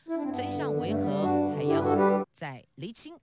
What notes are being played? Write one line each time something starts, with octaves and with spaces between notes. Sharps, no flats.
E4
D4
C4
G2 B3
D3
G2 B3
A3
G3 B3
G2 D4 F#4
D3
G2 E4 G4
B4
F#4 A4
G3
G4 B4